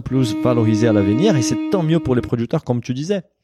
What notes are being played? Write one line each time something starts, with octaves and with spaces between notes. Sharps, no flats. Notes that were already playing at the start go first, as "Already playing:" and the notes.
D#4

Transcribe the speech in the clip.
plus valorisée à l'avenir et c'est tant mieux pour les producteurs comme tu disais.